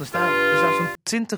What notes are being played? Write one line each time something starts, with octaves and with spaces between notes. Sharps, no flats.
G2 F4